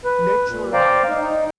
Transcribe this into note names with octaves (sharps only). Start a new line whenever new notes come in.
B4
A#2
C5 D5 F5 G5 A#5
D#4
D#4